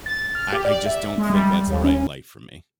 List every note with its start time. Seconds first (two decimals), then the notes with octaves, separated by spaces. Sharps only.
0.06 A6
0.35 F6
0.52 G4
0.65 D5
0.86 E5
1.18 G#3
1.30 G3
1.67 D#2
1.84 C#4